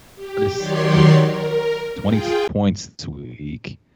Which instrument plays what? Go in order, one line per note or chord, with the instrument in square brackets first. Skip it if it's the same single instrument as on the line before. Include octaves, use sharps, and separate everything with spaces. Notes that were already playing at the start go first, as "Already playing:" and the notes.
[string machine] G4
D#3 F#3 G4 C#5 D5 C6
A#4
F4 G#4 G5